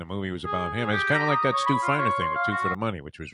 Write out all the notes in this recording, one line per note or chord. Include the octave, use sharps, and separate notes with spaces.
G#4
G#4
G4
A#5
D#6
C#5
B5
F4
C#5
C6
F5
F#4